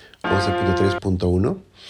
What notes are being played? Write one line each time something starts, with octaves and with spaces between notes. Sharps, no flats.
F3 F4